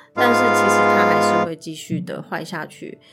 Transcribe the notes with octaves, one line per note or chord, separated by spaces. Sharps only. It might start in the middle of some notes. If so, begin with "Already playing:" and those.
G#2 G#3 B3 F4 F5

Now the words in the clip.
但是其实它还是会继续的坏下去。